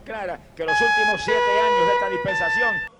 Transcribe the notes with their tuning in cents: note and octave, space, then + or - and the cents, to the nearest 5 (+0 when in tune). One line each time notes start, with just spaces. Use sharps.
G#5 +15
B4 -25
A5 +15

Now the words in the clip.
clara que los últimos siete años de esta dispensación